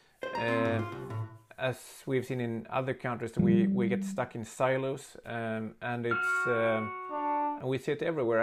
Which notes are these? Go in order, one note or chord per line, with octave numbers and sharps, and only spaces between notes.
C5
A#5
C4
G#2
F4
C2
A2
F3 G3
F#4 F6
D4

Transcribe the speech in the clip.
uh, as we've seen in other countries, we, we get stuck in silos, um, and it's um, and we see it everywhere.